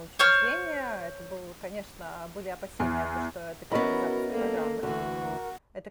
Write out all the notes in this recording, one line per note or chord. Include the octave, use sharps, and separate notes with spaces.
C5 C#5 F6
E2
B3 C#4 E4 F#4 A#4 D#5 B5
A#3 A4
D2 E3 F#4
A#4